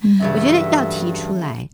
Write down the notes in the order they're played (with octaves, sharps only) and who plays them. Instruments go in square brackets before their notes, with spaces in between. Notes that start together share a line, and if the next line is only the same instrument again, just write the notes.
[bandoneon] G2 [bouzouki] C#3 A3 F#4 [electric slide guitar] E3 F#3 C#4 [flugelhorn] E5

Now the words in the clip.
嗯，我觉得要提出来。